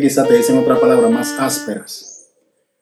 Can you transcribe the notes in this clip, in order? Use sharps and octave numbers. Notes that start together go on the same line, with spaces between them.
A#4
A#4
D4